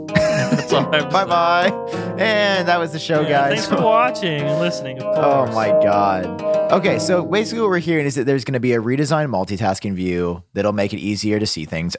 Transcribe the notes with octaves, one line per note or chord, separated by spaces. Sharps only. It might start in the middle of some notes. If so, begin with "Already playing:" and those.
Already playing: F#2 D#3
G#3
B3
F2 C#3 F3 B3
B3
C4
A#3
A2 F3 F#3
G3
G#2 E3 F#3
G3
G3
A3
G#3
A3
F2 D3 F3 G#3
G#3
C4
A#3
A3
F#2 D#3 F#3 G#3
B3
A#3
G#3
G3
G3
G#2 E3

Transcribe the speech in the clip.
all I have to bye say. bye. And that was the show, Yeah, guys. Thanks for watching and listening, of course. Oh my god. Okay, so basically what we're hearing is that there's going to be a redesigned multitasking view that'll make it easier to see things.